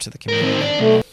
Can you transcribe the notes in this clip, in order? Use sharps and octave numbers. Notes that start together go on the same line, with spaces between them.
E2 A#4
D#3 C4
D4 D5
B1 A3